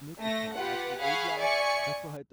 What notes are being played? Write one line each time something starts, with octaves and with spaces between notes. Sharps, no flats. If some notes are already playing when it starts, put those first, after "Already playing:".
A3 A#6
F4 G4 B4 F#5
G#4 F5 F#5 G#5 B5 C#6
D5 E5 G#5 C#6 C#7